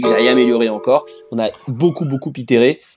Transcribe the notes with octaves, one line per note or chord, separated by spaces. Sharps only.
F4 G4 A4 D5 G#5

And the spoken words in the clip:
que j'aille améliorer encore. On a beaucoup beaucoup itéré